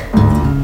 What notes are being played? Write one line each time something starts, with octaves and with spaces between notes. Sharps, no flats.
D2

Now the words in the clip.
何